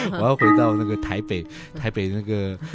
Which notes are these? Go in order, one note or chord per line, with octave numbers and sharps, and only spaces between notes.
D#4 D#6 A#6 B6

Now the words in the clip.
我要回到那个台北，台北那个